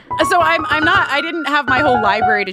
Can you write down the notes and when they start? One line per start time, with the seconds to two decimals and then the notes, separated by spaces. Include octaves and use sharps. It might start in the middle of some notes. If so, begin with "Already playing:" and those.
0.11 B5
0.21 C#6
0.40 C#6
0.59 D#6
0.71 F6
0.82 F#6
0.95 F6
1.68 F#6
1.77 F6
1.86 F#5
1.94 G#5
2.04 F5
2.22 F#5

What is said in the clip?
so I'm I'm not I didn't have my whole library to